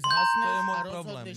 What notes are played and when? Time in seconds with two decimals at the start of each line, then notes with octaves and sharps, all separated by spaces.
0.04 C6
0.11 G6
0.17 A#5